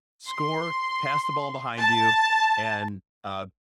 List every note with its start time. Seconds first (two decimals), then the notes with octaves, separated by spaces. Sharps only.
0.28 C6
1.80 A5